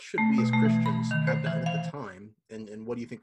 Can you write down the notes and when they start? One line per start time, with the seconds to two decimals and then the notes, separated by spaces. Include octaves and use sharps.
0.18 A3
0.38 B2
0.53 A3
0.65 E3
0.86 B5
1.11 D#3
1.27 C5
1.46 E3
1.66 F5